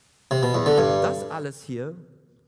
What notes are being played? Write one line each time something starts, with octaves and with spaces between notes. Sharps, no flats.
C3
B2
E2
D3
G2